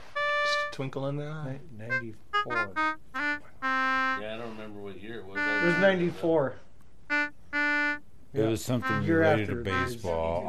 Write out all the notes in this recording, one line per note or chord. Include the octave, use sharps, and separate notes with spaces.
D5
C5
G#4
D#4
F4
D#4
C4
D4
C4
D4
D4
D4
C4
C4